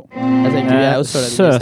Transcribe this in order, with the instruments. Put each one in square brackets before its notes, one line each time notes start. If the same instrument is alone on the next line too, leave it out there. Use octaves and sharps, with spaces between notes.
[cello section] A#2 C4